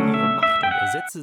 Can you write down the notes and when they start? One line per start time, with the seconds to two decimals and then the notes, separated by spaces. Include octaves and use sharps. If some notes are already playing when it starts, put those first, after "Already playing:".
Already playing: D3 F#3 A3 C#4
0.14 E5
0.43 E5
0.63 G5
0.71 F#5